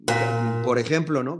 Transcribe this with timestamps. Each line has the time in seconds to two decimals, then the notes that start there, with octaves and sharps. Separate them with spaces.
0.08 A#2